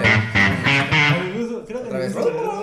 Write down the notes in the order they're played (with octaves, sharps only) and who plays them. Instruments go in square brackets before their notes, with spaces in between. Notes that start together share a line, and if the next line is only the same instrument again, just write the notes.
[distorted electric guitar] A2
G2
C#3
D#3
D3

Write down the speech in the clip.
olviden mi chiste. A mi gusto, creo que Otra vez.